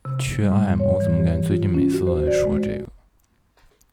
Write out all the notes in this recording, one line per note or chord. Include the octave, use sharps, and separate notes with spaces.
C3
G3
G#2
C#5
E3
G4
F4
C#4
F#4
C5
D5
G#3